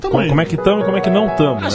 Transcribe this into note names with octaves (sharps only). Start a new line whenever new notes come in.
B2 A#4
F#3
G#4 B4
B2 A#4 C#5
F#5
C#5 E5
F#3
E5 G#5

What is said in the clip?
tamo Como, como é que estamos e como é que não estamos, A né?